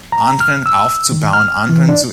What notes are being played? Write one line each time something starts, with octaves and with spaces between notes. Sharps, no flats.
A#5
F6
E6
D#3
F6
E3
D4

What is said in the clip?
anderen aufzubauen, anderen zu